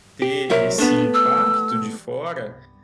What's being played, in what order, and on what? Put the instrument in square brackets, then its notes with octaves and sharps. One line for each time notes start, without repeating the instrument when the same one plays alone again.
[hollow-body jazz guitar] G4
[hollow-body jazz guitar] C2 F#3 A#4 [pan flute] E5
[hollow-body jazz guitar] A3 B3 [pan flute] D4
[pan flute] E6